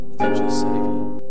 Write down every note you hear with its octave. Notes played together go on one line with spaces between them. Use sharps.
G1 G#2 G3 G#3 C5 D#5 G#5